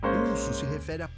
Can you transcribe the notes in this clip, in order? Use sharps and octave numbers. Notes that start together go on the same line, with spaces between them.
G#3 A#3 C#4 C5 C#5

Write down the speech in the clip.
pulso, se refere à